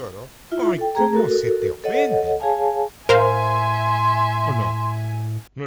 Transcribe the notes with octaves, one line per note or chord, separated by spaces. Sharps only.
E4 F4 E5
A4 G5
A3 G#4 A#5
F#4 A4 A#4
A4 C#5 D#5 F#5
G#4 C#5 F5 G#5 A5
A2 A#4 C5 E5 F5 G#5 C6